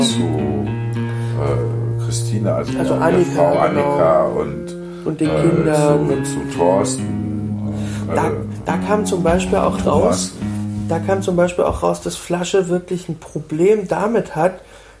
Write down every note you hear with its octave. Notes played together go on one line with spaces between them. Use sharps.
A#2
G#2
A#2
A#2
C3
C#3
F3
D#3
C#3
C3
G#2
F#2
G#2